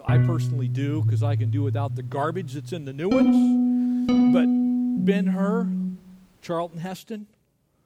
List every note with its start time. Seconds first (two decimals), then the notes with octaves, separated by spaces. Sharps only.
0.09 B2
0.97 A2
1.86 B2
3.11 C4
3.19 B3
4.09 B3
4.97 F#3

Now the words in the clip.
I personally do because I can do without the garbage that's in the new ones. But Ben Hur, Charlton Heston,